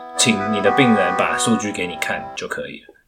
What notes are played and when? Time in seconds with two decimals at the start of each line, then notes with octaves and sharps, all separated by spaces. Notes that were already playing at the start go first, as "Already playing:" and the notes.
Already playing: B3 E4
0.16 D5
0.39 B4
0.64 B3 F#4 G4
1.62 G3 C4 E4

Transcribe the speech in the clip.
请你的病人把数据给你看就可以了。